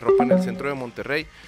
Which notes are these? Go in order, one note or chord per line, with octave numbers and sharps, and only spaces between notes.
G4
B3
F#3